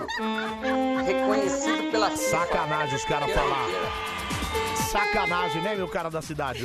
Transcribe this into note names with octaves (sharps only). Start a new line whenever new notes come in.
A3
C4
C4
C#4
D#4
D#4
C5
A4
A4
G#4
A4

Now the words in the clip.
mundo. Reconhecido pela FIFA. Sacanagem os caras falar. Sacanagem, né, meu cara da cidade?